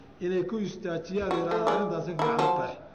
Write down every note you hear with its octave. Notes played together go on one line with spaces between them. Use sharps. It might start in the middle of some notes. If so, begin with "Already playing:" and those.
F#4
A3
G#3 D5
A#3 E4
F3 F#3